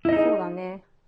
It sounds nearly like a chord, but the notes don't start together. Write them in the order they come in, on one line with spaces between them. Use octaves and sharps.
E4 D#5 D#4 G#4